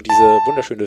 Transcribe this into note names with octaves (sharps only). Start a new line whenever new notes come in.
A5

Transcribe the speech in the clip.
diese wunderschöne